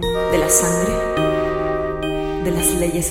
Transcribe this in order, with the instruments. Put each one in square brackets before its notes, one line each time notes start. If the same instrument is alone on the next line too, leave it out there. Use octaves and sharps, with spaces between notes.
[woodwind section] C4 F#4 G4 D#5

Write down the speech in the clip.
de la sangre, de las leyes